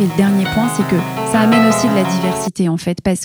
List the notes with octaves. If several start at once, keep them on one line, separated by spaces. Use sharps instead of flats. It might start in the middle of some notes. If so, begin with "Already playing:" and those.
Already playing: A#2 D#3
F#3
C3
D#3 F#5
G#3
C3
F#3
A3
B2
F3 E5
G#3
C#3
F#3
A3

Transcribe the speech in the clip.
Et le dernier point, c'est que ça amène aussi de la diversité en fait, parce